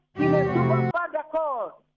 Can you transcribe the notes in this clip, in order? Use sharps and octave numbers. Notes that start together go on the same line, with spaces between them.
E2 C3 E3 G3 G4
C3 F3 A3 C4 F#4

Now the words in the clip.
qui n'est souvent pas d'accord.